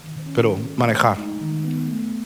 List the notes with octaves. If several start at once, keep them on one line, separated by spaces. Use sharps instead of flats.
D#3
C#4
G#2
A3
G#3
D#4
D#3
B3
A3